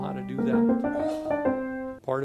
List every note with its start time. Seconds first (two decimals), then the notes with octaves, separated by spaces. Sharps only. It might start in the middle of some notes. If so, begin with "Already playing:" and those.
Already playing: G3 G4
0.38 A#3 A#4
0.53 A#3 A#4
0.69 C4 C5
0.84 D4 D5
0.95 D5
0.99 D#4 D#5
1.25 D#5
1.30 D4 D5
1.45 C4 C5